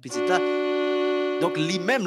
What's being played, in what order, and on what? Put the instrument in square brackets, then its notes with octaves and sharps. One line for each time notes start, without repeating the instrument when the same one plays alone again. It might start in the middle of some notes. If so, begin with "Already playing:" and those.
[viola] D4 F#4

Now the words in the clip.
petit là, donc lui-même,